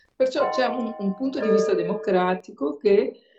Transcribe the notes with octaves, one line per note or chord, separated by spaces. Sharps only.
D#5 F#5 G5 C6
A4 D5 D#5